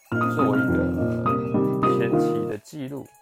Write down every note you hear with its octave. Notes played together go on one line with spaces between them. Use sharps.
A#2 A#3 D#4 F6
D#6
C3 G3 C4 D#4 D#6
F6
F2 D#3 C4
A#2 A#3 D#4
C3 G3 A#3 D#6
C3 D#3 G3
C3 G3 A#3 F4 D#6
D#3 A#3 F4